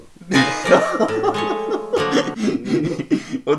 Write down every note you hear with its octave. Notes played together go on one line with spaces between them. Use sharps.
D#4 F4 A#4 B4 F5 G#5
F3 A#4 D5
A2
G#3 A3 C#5
D3 F3 F#3 A#3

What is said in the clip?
då? Och